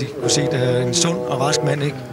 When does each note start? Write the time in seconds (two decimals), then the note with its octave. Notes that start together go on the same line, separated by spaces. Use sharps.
0.22 B2 E4 F#4
0.94 B2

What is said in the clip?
De kunne se, det er en sund og rask mand, ikke?